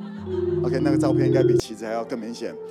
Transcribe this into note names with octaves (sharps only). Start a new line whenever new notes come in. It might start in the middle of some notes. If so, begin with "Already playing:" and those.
Already playing: G#3
F#2
F#4
F4
D#3
C3 D#4
C3 F4
G#4
F#4
C3 F4